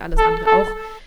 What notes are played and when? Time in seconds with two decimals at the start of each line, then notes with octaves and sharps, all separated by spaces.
0.18 A4
0.47 A4